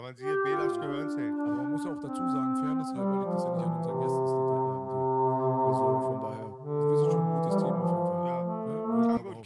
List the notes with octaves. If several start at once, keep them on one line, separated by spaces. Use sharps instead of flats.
G4
G4
F4
D4
C4
G3
F3
E3
C3
C3
D3
E3
G3
F3
E3
F3
A3
A#3